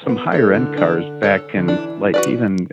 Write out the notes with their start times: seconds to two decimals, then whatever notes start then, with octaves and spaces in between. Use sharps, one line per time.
0.09 B3
0.32 A3 A4 C#5
0.49 E3
0.54 D3
0.77 D4
1.23 A4 C#5
1.57 D3
1.68 E3 D4
2.14 F#4 B4 D5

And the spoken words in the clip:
some higher end cars back in like even